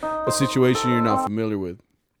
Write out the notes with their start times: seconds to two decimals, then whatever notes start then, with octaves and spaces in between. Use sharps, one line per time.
0.03 D#4
0.27 C5
0.41 C5
0.75 A4
0.91 C5
1.10 C4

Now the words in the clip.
a situation you're not familiar with,